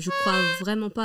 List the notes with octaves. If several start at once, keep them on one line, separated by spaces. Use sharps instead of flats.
C#5
C5